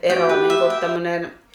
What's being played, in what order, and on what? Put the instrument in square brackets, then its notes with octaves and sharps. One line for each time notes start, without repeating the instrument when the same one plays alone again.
[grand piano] F#4 [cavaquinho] G5
[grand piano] G4 [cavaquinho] B4
[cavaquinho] E5
G5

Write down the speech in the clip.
ero on niin tämmöinen